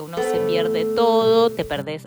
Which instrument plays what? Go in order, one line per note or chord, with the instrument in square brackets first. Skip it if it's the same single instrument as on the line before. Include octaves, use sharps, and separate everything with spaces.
[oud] A3 B3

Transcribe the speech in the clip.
uno se pierde todo, te perdés